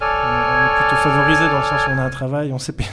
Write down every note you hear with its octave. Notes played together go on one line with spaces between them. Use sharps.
A4 C#5 D5 G#5 F6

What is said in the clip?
on, est plutôt favorisé dans le sens où on a un travail, on sait payer